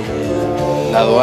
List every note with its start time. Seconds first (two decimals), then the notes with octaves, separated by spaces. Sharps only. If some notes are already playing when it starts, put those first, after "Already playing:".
0.08 D2
0.27 F3
0.43 D3
0.61 D2
0.79 D2
0.96 G3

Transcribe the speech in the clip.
un lado